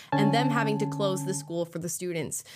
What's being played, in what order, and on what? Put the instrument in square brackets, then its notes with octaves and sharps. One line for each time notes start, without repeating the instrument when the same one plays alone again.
[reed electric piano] D3 C#4 G#5 A5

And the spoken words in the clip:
and them having to close the school for the students.